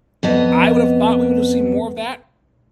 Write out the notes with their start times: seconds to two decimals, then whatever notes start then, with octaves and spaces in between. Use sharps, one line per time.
0.23 F2 B3 D#5